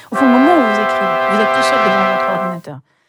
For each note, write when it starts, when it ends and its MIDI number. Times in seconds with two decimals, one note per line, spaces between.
0.14 2.53 59
0.14 2.53 67
0.14 2.53 72
0.14 2.53 76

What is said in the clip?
au fond, le moment où vous écrivez, vous êtes tout seul devant votre ordinateur.